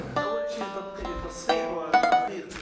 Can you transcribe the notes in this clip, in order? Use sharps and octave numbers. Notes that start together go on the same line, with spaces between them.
D4 D5
G3
C4
E3 G5
B3 F#5
F5
F#5